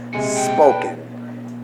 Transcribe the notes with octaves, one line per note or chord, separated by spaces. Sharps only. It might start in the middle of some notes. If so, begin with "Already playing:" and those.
C3 G#3 G#5 C#7
G5
D4 B4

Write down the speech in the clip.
spoken